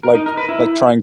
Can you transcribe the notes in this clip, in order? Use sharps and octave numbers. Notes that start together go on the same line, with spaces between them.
A#4
D#4
A#4
B4
E4